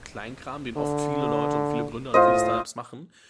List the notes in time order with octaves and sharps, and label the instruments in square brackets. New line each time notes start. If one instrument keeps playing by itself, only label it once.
[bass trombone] D3
[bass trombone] A2 [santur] F4 C5 D#5